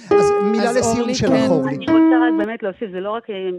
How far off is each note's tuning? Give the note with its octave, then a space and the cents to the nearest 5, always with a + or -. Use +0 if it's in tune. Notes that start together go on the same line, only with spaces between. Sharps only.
G#4 -30
C4 +10
E4 -40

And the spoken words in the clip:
אז מילה אז לסיום שלך, כן. אורלי. אני רוצה רק באמת להוסיף, זה לא רק אה,